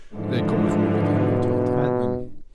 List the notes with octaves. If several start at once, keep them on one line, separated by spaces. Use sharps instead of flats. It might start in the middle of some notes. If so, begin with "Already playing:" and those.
G#2 D3 E3 F3
B2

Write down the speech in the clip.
Det kommer Men- förmodligen inte hända, tror jag inte. Men- Men,